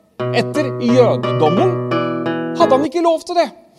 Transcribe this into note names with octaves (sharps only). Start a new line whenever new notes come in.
B2
B2
B2
B2 D5
D5
B2
E3 D5
E3
A2 G#4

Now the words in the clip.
Etter jødedommen hadde han ikke lov til det.